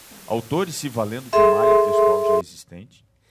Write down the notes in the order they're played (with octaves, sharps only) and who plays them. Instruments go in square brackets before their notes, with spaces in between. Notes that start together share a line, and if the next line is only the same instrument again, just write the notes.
[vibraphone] G#4 A4 E5 C6